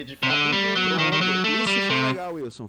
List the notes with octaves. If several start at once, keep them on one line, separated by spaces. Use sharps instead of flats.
C3
D3
G3
F#3
D#3
D#3
F#3
A3
G3
C3